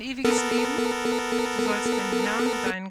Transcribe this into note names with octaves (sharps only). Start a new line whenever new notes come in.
B3 A4 A#4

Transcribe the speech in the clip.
ewiges Leben? Du sollst den Herrn, deinen